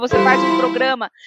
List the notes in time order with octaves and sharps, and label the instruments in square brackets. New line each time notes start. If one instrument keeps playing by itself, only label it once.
[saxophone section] E3 F3 [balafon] G3 G4 A4 [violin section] E4 [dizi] C6